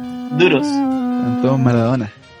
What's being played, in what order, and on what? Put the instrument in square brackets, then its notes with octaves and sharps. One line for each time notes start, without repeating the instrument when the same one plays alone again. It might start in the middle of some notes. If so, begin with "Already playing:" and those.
Already playing: [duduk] B3
B3
C4
D4
C#4
C4
B3
A#3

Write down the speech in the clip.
duros. Estaban todos Maradona.